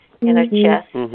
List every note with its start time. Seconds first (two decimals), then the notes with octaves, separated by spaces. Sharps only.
0.22 A#3
0.52 G#3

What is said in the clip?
in her chest Mhm.